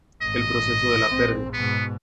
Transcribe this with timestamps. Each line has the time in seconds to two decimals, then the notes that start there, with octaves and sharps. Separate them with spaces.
0.22 G#1 D#5
1.09 A#1 C4
1.53 G#2 B2 B3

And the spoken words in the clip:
el proceso de la pérdida.